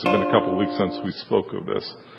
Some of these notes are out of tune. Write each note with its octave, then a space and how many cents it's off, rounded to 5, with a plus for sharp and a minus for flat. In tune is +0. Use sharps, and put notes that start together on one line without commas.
D4 +0 F4 +10 C#5 -45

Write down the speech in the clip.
it's been a couple of weeks since we spoke of this.